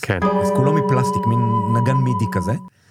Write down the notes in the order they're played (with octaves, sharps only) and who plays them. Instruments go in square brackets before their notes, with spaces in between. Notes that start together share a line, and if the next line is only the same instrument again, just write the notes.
[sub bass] F#3 [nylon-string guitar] G3 D5 [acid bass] G#4 [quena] B5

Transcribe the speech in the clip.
כן. אז כולו מפלסטיק, מין נגן מידי כזה.